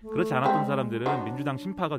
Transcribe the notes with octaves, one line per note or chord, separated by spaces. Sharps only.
A3
G3 G#3 C4
F#3 D4 D#4 C5
D4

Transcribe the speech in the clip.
그렇지 않았던 사람들은 민주당 신파가